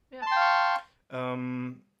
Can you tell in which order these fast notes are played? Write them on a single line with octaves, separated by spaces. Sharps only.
A5 C6 G5 F5 C#6